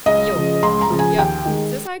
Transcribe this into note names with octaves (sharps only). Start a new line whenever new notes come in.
C#2 D#5
C#3 F3
C#2 C6
A#5
C#3 F3
G#5
D#2 G5
D#3 G#3